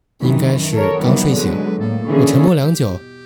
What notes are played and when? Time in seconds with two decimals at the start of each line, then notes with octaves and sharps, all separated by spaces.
0.21 F#2 D#3 E3
0.73 A4 A#4 C#5
1.02 F#2 B2 D#3 E3 G3
1.31 D3 F#3 G#3 B3
1.77 A2 A#3
2.07 D3 E3 A#3 C#4 G#4